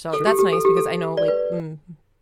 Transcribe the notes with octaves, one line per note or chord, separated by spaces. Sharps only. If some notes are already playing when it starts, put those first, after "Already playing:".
A4
G4
G4
A4
G4
A4
D5
B4